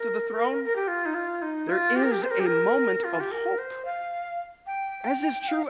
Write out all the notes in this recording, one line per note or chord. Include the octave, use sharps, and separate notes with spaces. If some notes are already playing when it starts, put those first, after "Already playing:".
Already playing: A#4
A#4
G4
F4
D#4
F4
D#4
F4
G4
A#4
G4
C5
A#4
G4
A#4
F4
G4
A#4
C5
F5
G5
F5